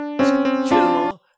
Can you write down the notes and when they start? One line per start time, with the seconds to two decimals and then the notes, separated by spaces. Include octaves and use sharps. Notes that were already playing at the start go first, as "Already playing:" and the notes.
Already playing: D4
0.19 C4 C#4
0.45 C4
0.71 D4 F4